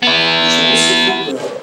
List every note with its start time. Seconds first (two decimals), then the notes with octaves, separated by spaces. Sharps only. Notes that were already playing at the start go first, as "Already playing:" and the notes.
0.03 B3 E4